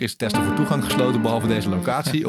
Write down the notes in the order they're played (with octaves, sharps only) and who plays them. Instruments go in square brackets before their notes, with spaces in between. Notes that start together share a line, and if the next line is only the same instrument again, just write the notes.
[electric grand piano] G#3
[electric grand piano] A#3 [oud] D4
[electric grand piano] G3
G#3
[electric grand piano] G#3 [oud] D4
[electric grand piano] F3
F3